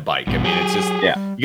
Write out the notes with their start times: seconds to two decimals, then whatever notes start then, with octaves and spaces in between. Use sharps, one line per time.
0.27 A1 G2 B2
0.44 F#3 G4 G#4
1.16 G3